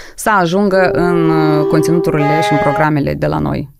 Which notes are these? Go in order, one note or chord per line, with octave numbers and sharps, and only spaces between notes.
G4
E4
G#4 D#5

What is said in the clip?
să ajungă în conținuturile și în programele de la noi.